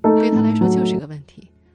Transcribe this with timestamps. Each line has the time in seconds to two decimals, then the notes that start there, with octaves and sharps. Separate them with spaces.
0.04 A3 D#4 A4
0.32 A2
0.61 F#3